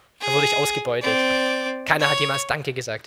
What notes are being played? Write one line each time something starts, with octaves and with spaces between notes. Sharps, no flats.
G#4
C4 D5
C#5